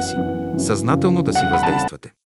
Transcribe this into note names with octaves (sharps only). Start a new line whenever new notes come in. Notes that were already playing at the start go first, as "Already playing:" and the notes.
Already playing: F#2 E3 B3 F#5
F#2 E3 B3
F#2 C#3 E3
F#2 C#3 E3
E2 C#3 G3 D4 A4
F#5
B5
C#3 G3 D4 A4 A5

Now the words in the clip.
си, съзнателно да си въздействате.